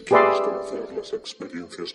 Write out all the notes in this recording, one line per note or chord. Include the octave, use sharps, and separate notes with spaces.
G4 G#4 B4 D5 E5 C6